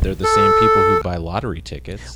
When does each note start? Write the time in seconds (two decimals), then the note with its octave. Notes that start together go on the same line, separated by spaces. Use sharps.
0.23 A4